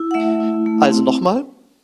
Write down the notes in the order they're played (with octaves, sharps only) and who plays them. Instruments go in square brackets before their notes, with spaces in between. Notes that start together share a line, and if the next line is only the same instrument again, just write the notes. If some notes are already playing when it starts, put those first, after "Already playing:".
Already playing: [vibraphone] E4
F#5
A3 E5
E4
A3
C4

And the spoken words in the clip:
Also nochmal,